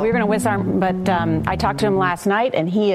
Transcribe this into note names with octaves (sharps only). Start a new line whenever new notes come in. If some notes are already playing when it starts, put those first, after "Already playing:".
F#3
B3
A2
F#3
F#3
F#3
A2
A2
D#2
D#2
C#3
C#3
C#3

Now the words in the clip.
We're going to miss our, but um, I talked to him last night, and he